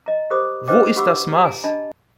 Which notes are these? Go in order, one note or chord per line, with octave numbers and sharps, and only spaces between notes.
D#5 A#5
G4 A#4 C5 B5 D6 D#6
D4 B4 C5 D#5 G5 D6
F#4 G4 F#5 B5 D6 E6
G#5 A#5
D4 D#5 A5 B5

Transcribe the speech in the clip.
wo ist das Maß,